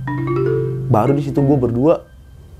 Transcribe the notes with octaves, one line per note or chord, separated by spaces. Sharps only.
D4
E4
F4
G4
A4
E4
C4